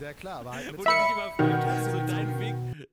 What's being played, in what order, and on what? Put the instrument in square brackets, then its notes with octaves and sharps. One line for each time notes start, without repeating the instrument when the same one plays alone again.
[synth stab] E5 B5 C#7
[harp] B2 [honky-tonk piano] D#3